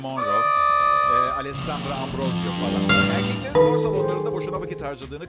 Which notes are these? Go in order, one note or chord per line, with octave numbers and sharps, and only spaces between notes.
D5 D6 D#6
F2 C#3
F2
G2
A2 G3 F5
D#3 A4 B4
G4 G#4 C5